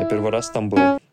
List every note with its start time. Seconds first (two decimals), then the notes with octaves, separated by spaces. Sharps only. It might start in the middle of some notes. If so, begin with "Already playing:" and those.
Already playing: E4
0.76 C#4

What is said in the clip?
Я первый раз там был.